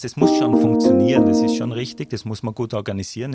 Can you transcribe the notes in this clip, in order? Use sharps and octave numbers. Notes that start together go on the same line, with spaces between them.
D#4 G4
A#3 D#4
C4 F4
A#3 D#4